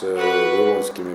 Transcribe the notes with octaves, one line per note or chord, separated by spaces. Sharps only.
F#4 B4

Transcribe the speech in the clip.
э, вавилонскими